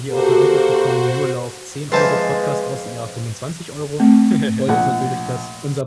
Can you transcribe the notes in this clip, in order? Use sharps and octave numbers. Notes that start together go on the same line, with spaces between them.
A#3 F#4 G4 A4 C5
F2 E3 F3 G#3 B4 C5 A5
A3 C4
A#1 F#5